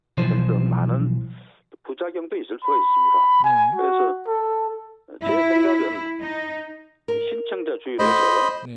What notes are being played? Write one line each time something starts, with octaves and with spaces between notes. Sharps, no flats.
B1 E3 F3 C5
B5
G#5
F#4
A4
E4
D#4
A#4
A3 F#4 C5 D#5 B5